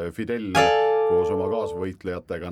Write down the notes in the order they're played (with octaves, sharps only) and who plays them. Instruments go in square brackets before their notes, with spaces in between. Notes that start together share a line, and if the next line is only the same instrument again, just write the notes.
[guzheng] A4 D5 F5 G#5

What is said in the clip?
Fidel koos oma kaasvõitlejatega